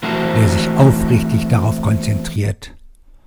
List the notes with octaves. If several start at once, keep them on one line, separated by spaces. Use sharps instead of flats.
E3 A3 C4 F#4 A#4 C5